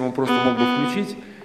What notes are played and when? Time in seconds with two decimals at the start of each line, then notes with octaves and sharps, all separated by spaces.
0.26 B3
0.57 B3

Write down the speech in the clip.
он просто мог бы включить,